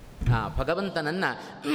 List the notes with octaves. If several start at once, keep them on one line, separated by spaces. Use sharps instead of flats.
B3
A#2
D#3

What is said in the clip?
ಆ, ಭಗವಂತನನ್ನು